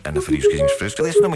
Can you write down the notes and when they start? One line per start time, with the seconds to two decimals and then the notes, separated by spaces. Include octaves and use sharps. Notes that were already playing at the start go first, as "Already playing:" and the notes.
0.15 F#4
0.29 D#4
0.43 G#4
0.58 C#5
0.99 A#4
1.14 G#4